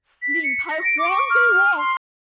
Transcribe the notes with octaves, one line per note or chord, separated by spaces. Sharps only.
B6
C#7
A#6
D7
D6
C#6
F6
C6